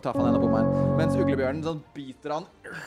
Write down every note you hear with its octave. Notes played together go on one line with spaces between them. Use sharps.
F#1 C#4